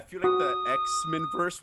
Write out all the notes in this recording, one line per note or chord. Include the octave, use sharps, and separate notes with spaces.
F#4 D#6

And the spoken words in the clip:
feel like the X Men verse,